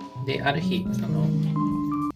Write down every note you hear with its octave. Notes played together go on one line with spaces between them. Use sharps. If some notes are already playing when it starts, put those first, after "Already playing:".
Already playing: C#4 B5
B2
B2
F#3
G#3
D#3
C#4
D4 C6
D3
D6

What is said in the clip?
である日その